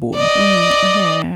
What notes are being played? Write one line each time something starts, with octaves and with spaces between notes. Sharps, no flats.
D5 D#5